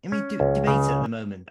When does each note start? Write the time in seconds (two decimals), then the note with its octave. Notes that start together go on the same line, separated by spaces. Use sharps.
0.12 C#4
0.40 C#2
0.67 C#3